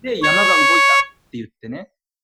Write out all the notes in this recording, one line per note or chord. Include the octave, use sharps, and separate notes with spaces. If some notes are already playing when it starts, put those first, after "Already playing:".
C#5